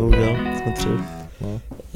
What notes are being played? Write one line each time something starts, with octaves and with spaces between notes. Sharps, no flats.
G#2 B4
E4
E3 G#3 B3 F#4
F#4
E2
C#3 F#3
E2